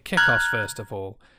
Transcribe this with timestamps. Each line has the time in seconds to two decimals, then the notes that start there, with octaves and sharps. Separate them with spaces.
0.17 A#5 F6 F#6 G#6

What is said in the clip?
kickoffs first of all.